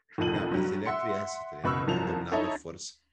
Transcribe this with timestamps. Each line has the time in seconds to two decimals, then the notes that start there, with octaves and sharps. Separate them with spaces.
0.18 F1 C2 F2 A#2 D#7 F#7
0.52 G2 F#3
0.86 E5 F#5 C6 C#7
1.64 F#1 B2 B5 C#6 E6 F6
1.87 C2 F#2 F3 A5 F7
2.32 D#4 E4 A4 C#5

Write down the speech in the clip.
Não, mas ele é criança, tá ligado? Não dominava a força.